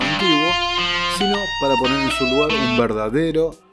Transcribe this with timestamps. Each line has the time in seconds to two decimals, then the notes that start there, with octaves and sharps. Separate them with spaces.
0.02 G2
0.20 F4
0.77 F3
1.21 F#5
1.35 A#5
1.85 D#4
2.11 E5
2.50 A3